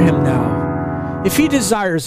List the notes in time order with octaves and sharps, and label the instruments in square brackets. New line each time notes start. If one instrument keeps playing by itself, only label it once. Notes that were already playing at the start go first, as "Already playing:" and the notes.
Already playing: [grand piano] E2 C#3 F#3 B3 E4 [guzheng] G2